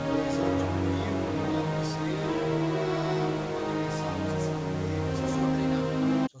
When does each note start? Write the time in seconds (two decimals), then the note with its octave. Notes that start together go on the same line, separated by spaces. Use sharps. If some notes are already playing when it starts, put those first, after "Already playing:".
Already playing: D#2 D#3 C#4 D#4
0.25 F#2 C#3 E3
1.19 G#2 D#3 D#4
2.13 D#2 D#3 E4
2.60 F#4
3.07 G#2 D#3
3.53 D#4
4.00 F#2 D#3
4.94 D#2 D#3 C4
5.88 G#2 E3 C4